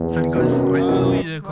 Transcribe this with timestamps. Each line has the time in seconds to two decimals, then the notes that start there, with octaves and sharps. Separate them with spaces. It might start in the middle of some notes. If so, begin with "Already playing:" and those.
Already playing: E2
0.35 F#2 C3 D#3 F#3 B3
0.88 C#2 C3 E3